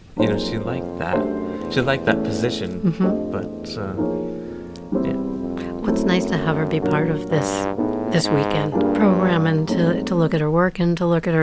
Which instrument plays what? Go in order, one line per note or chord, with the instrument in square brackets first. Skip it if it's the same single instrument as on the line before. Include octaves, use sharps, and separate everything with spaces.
[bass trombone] F2 [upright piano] F#3 A#3 D#4 G#4 C5
[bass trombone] F2
[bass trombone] F#2 [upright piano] A3 D4 G4 C5 E5
[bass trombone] E2
[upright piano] E3 A3 C#4
[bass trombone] F2 [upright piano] A3 D4 G4 C5 D#5
[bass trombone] E2
[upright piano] F3 A#3 D#4 G#4 C#5
[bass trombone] F2
[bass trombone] E2 [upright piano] G3 C4 E4
[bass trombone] F2
[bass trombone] F#2 [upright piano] F#3 A3 C4 E4
[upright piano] A#2 F#3 A#3 D4 F#4
[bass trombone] G2
[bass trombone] A2 [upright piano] B3 D#4 G#4
[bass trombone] G#2
[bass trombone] G2 [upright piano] G3 A#3 D4 F4 G#4
[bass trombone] G#2 [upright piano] F#3 A3 C4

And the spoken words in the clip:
you know, she liked that. She liked that position. Mm-hmm. But uh, Well, it's nice to have her be part of this this weekend program and to, to look at her work and to look at her